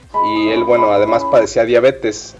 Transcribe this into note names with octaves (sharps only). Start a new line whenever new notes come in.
G#3 B5
D#6
C#4 E4
C#6
G#3 B5
C#4 E4